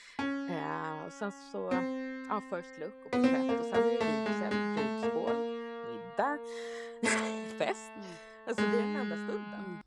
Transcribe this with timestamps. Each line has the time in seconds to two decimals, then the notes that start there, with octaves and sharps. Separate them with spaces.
0.19 C#4
1.71 C4
3.13 B3
3.24 C4
3.49 A#3
3.74 A#3
4.01 A3
4.26 G#3
4.51 G#3
4.77 A3
5.03 A#3
5.27 A#3
7.05 A3
8.58 G#3